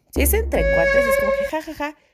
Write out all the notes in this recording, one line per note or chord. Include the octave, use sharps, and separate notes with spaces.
C#2
G#1 C#5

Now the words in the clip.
Si es entre cuates, es como que jajaja, ja, ja,